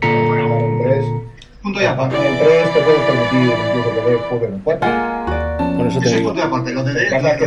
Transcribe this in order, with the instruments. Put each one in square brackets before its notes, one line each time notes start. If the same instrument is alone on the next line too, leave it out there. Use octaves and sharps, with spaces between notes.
[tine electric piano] A#2 D3 A4 A#5 B6 C#7
[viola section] E3 D5 B5
[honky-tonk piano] G#3 G#5 [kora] A#3 F4 [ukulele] F#5
[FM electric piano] D#2 [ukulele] F#4 D5
[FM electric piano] F3 B3 C#4 [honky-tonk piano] A5
[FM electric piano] E4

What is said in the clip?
con Hanga en el 3, punto en el 3 te puedes permitir incluso que de juegue en el 4. Por eso te Eso es digo. punto y aparte. Lo de Lo es lo que